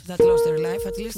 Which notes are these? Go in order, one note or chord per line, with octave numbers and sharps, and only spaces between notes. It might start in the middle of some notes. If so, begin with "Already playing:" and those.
A#4